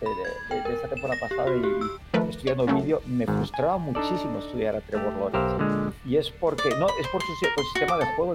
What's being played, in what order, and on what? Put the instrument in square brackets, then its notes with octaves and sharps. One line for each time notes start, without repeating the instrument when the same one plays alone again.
[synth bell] B5
G#6
G5
A#4
E7
A#6
G4
F#4
G4
E6
[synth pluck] D#3 F3 A3 A#4 B4
C#5
F#3 A3 A#3 C#4 F4
[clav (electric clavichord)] G#1 G#2
G#5
D4 D#4 A4 D5
A3 G4
B1 G4 A#4 C5 E5 F5
A#2 D3 G#3
[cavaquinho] D5
D#5
B5
C5
C6
A#4
C6
F#4
D6
A4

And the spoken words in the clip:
de, de, esta temporada pasada y, estudiando vídeo, me frustraba muchísimo estudiar a Trevor Lawrence. Y es porque, no, es por, su, por el sistema de juego